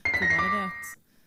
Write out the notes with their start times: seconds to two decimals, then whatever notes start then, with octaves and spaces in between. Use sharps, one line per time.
0.05 C7
0.14 B6
0.22 A#6
0.30 C7
0.39 D6